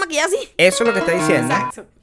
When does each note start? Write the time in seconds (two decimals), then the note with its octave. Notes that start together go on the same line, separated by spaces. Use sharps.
0.72 C#5
0.85 A#3
1.01 E4
1.19 D#3
1.50 B2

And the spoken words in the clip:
maquillada así? Eso es lo que está diciendo. Exacto.